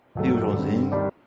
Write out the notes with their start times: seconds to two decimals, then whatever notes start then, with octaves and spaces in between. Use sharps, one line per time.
0.15 G2 D#3 F#3 A3
0.53 G2 D3 G3 C4
0.92 D#3 G3 D4 G4 D5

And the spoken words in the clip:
E o Joãozinho